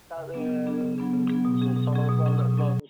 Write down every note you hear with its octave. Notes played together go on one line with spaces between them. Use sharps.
C#3
F#3 B3 D4 G#4
C#3
F#3 B3 D4 G#4
C#3
F#3 B3 D4 G#4
C#3
F#3 B3 D4 G#4
B2
F#3 C#4 G#4
B2
F#3 C#4 G#4
B2
F#3 C#4 G#4
B2
F#3 C#4 G#4